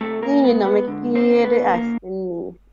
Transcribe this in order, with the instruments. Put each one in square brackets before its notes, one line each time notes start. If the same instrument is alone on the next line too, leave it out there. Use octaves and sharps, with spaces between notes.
[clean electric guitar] C3 A3 A4
A#3 A#4
G#3 B3 B4
B3 B4
D3
C4 C5
D3
B3 B4
C#3 A#3 A#4